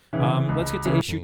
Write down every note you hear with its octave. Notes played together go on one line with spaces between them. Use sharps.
C#3 E3
C#2
C#3 E3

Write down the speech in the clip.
Um, let's get to issue Hmm.